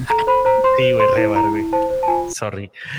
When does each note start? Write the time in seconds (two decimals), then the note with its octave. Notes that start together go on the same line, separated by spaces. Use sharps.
0.10 A4 A#5
0.27 C5 B5
0.45 C5 A#5
0.64 C5 C6
0.82 C5
1.00 C5 C6
1.17 E4
1.35 E4 A#5
1.55 E4
1.73 C5 A5
1.90 C5
2.03 A5
2.08 F4 G#5